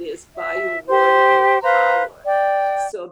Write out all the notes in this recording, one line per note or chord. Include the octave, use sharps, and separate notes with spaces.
E5
G4 C5
B4 C5 F5 A#5
D5 G5